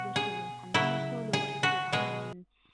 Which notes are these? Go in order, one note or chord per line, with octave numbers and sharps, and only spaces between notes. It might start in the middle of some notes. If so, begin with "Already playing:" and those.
Already playing: B2 F#4
G#4
C#3 F#3 E4
G#4
F#4
B2 G#3 G#4